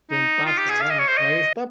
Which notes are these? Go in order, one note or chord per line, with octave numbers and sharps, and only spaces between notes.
D#4
F4
G4
G#4
F5
D#5
C#5
C5
D#5